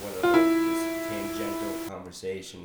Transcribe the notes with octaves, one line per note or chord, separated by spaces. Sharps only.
F4
E4